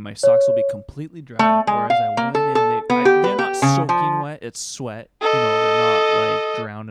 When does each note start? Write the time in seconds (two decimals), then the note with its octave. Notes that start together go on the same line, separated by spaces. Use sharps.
0.23 C#5
1.39 A3
1.67 G#3
1.90 F5
2.17 A#3
2.35 A4
2.55 A4
2.90 B3
3.05 G4
3.24 B4
3.39 G4
3.62 C#3
3.89 F3
5.21 A4 D#5